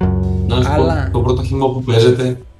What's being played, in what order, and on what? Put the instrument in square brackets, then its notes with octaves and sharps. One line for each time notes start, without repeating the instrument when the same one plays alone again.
[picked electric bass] C#2 F#2 F#3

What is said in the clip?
Να σου Αλλά- πω, το πρώτο χήμα που παίζεται,